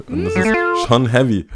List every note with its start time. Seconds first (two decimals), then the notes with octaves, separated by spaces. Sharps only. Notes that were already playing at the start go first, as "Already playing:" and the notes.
0.36 F#3
0.45 A3
0.54 F4